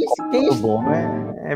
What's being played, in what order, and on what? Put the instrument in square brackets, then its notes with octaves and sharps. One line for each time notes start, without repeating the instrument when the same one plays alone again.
[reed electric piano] D#4 G#5 E6
[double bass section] D#2 A2 D3 [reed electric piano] F#5 A5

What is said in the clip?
quem, o Bono é, é